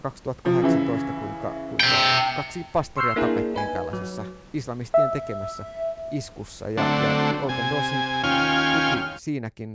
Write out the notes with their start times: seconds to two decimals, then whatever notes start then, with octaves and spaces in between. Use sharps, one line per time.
0.46 F3
0.62 C#3 E3 E4
1.80 E5 G5
2.97 C6 C#6 E6 F6 G6 C7
3.16 A#3 D4 E4 G#4 A#4
3.54 D#4 B4 G#5
3.93 F#3
4.94 E5
6.77 D3 F#3 A3 C4 D4
7.49 C3 G#5
8.23 D#2 C#4 F4 G5 G#5 F6